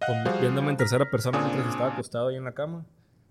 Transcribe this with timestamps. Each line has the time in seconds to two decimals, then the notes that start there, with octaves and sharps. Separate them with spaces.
0.01 D#5 F5 F#5 F#6
0.25 F3 G3 F#4 G#4 C5 F5
0.79 A#5 F6 A#6 B6
1.33 A#2 C#3 C4 D4 G#5 D#6